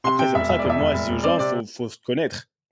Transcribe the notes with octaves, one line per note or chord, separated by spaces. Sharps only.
C3 C6
C3 G5
E1 E5
E1 E5
D5
E2
E5
E1
E1
E1
C4 D5
C3 D5